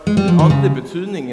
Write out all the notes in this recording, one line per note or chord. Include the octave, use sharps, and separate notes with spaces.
G#3
G3
F3
D#3
C#3